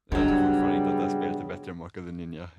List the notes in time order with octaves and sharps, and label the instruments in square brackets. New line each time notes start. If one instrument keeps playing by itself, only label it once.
[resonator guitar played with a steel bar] G#2 F#3 [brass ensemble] C#3 G3 B3 [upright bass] D4 [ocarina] G#4